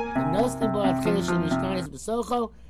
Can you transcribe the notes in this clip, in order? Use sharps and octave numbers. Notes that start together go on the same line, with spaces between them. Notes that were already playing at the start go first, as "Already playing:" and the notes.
Already playing: A#3 G#5
C3
C3
C3
C3
F3
F3
C3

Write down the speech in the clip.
The nostim bo atchesh nishtanis besocho,